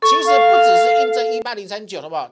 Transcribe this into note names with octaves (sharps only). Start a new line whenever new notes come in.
A4 C#6
F5